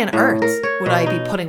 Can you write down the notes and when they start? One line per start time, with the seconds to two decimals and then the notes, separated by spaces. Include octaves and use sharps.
0.13 A2
0.42 A#4
0.63 C#5
0.86 B2
1.06 D#4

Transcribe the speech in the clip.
on earth would I be putting